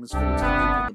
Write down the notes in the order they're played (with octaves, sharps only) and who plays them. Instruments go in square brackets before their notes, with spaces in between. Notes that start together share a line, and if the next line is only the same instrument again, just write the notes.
[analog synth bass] C#2 [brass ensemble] G2 C3 D4 [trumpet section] G4 A4
[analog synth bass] G1 [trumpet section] B3